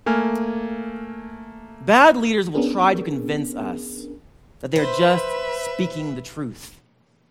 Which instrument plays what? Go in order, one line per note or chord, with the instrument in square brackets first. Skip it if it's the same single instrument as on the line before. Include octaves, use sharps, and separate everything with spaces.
[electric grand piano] A3 A#3 G#5 F6
[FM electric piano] B3 C#4 D4 G#4 A#4
[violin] B4 E5 [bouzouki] C5